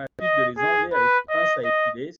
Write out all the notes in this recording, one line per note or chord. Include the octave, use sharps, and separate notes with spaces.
D#5
G#4
B4
D#5
D#5